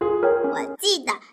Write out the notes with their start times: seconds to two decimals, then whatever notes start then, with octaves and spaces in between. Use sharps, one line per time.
0.01 F4 G#4
0.23 A#4 C#5 G5
0.44 C#4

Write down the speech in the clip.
我记得